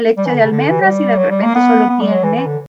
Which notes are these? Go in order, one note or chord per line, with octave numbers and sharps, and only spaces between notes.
G3
E3
D3
C#3
D3
E3
F#3
G3
F#3
G3
A#3
B3
B3
G3
F#3
E3
E3
D3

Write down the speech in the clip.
leche de almendras y de repente solo tiene